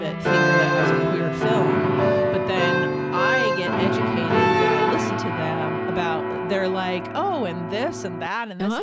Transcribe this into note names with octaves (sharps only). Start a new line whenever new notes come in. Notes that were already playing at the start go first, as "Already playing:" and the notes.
Already playing: E3 G3
D3 F3 C5
D3
C3 E3
B2 D3
A2 C3
G2 B2
A2 C3
G2 B2 D5
B2 D3 C5
C5
A2
G2 B2
A2
G2 B2 A4
A2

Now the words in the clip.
it think of it as a queer film, but then I get educated when I listen to them about they're like, "Oh, and this and that and this." Uh-huh.